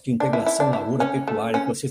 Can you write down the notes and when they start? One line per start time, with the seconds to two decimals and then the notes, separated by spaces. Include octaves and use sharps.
0.20 D4
0.33 E4
0.46 E4
0.60 D4
0.73 E4
1.00 C#4
1.28 A3
1.54 C#4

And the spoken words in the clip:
de integração lavoura-pecuária que vocês